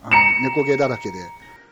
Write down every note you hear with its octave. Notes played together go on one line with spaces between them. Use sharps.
A#5 C#7 E7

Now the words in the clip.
あの猫毛だらけで